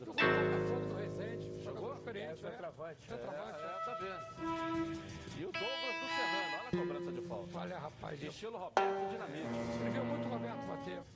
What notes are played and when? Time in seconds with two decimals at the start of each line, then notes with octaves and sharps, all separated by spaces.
0.18 G#1 F#3 C4 F#4 E5 A5
3.58 E5
4.38 E4
5.55 E4
6.08 G#5 B5
6.73 F3
8.77 G3
9.40 E2 A#2
10.52 C#4